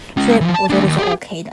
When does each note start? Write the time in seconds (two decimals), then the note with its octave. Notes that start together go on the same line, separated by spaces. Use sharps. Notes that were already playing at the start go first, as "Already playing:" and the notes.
0.17 G#3 C#4
0.41 E3 F3
0.54 A5
0.70 A3 D4
0.84 D#2
0.98 G4 G#4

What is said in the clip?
所以我觉得是 OK 的。